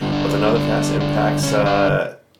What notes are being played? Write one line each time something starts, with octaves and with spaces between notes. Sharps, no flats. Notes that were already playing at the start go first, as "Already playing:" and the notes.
Already playing: D3 G3 B3
D4
D4
D4
C#4
D4